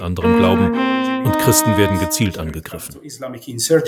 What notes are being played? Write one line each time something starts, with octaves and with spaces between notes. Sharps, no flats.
A#3
C4
D#4